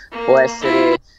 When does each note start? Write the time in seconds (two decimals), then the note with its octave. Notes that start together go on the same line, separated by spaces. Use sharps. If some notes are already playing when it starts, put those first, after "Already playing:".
0.11 A#3
0.61 E4 F4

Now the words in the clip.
Può essere